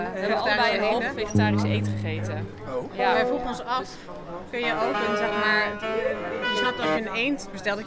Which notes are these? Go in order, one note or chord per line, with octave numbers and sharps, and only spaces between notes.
G#2
B3
D#3
C3
G#3
G#3
A3
G#2
B4
D#3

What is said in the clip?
hebben allebei een halve vegetarische eet gegeten. Oh. Ja. Wij vroegen ons af, kun je ook een, zeg maar, eh, je snapt als je een eend bestelt, dat